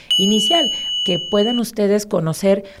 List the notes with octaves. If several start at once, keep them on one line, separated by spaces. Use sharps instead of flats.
F#7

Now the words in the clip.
inicial, que puedan ustedes conocer